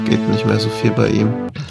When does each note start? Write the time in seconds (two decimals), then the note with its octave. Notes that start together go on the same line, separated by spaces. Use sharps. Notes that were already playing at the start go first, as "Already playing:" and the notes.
Already playing: A2 A3
0.08 A4
0.81 E4
1.17 G2 D3 B3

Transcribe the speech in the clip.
Geht nicht mehr so viel bei ihm.